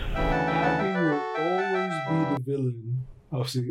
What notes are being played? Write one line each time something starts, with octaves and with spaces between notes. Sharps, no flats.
D2 C#3 E3 E5 G5
F#5 A5
E5 G5
F#5 A5
E5 G5
B4 D5
G4
F#4 A4
E5 G5
F#5 A5
E5 G5
E5 G5
F#2 E3 G3